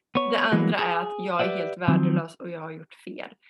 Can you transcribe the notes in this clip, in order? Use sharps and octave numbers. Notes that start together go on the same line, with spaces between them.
B3 C#5
E3 F#3 G#3 A#3 B3
G#4
G4 B4 C#5 D5 E5 F#5
D#3 F3 F#3 C4